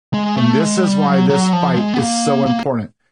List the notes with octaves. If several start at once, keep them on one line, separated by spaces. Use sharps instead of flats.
G#3
A3
G#3
G3
F#3
F#3
F3
G#3
B3
A#3
A#3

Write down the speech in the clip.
And this is why this fight is so important.